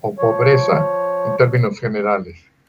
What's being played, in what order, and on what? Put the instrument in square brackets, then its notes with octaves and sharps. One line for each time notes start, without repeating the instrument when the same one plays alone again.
[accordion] F3 C#5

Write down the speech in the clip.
¿O pobreza en términos generales?